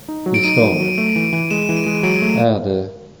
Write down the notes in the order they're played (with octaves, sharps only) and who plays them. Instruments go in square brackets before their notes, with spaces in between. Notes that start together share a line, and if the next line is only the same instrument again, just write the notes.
[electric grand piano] D#4
F#3
[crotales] D7
[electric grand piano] D#4 [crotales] D#7
[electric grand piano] F#3
F#3
A3
E3
E3
[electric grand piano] G#3 [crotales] E7
[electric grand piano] E3
[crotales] D#7
[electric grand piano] G#3
[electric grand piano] F#3 [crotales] D7
[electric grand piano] A3